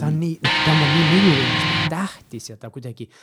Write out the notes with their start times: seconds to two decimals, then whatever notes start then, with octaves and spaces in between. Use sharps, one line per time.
0.46 D#3 F3